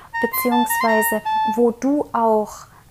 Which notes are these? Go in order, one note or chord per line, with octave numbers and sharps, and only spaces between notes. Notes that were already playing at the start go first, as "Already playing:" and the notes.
A#5
C6
A5
A#5
C6
A#5
A5